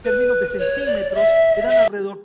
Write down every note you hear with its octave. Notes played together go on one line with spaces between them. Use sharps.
B4
C#5
D5
E5
E5